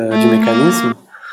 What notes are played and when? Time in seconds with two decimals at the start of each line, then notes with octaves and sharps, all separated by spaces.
0.11 A3
0.43 A#3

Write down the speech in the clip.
du mécanisme.